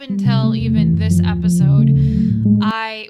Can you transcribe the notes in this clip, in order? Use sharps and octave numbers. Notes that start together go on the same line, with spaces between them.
G3
C3
A3
E2
E3
F#2
F3
D#2
F3
C#3
A3
D2
F#3
A2
G#3